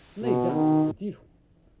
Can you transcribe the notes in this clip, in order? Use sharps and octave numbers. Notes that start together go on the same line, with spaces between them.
B2
D#3